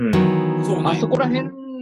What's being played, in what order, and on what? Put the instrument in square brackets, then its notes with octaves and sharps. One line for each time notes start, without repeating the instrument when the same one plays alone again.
[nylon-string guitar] D#3 E3 F#3 B3